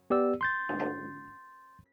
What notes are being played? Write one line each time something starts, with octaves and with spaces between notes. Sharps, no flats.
B3 G4 D5 E6
C6 G6 A6